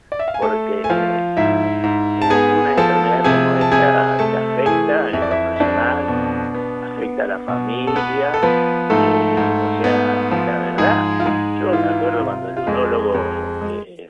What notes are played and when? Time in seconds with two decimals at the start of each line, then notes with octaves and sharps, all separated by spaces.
0.12 D5
0.19 E5
0.28 F5
0.34 G#5
0.42 A3 A4 A5
0.84 G#5
0.90 F3 F4 F5
1.37 G#2 E4 E5
1.84 G#2
2.22 A5
2.30 B3 G#4 G#5
2.78 F3 A4 A5
3.24 C3 G#4 G#5
3.61 A5
3.72 C3 G#4 G#5
4.19 A3 A4 A5
4.66 E3 G#4 G#5
5.13 F2 E5
5.22 D5
5.31 E4 E5
5.56 E5
5.60 F2 D4 D5
6.08 B2
6.54 B3
7.02 B3
7.48 B2
7.87 A4
7.96 B3 B4
8.34 A4
8.43 F3 B3 B4
8.90 G#2 A3 A4
9.37 G#2
9.84 B3
10.31 F3
10.78 G#2 G#3 G#4
11.20 F4
11.26 G#2 G#3 G#4
11.72 E3 F4
12.20 C3 F4
12.57 F4
12.67 F2 G#3 G#4
13.14 F2
13.61 G#3